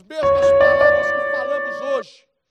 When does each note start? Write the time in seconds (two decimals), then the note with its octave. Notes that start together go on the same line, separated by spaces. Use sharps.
0.23 C#5
0.42 C#5
0.61 D5
0.81 D5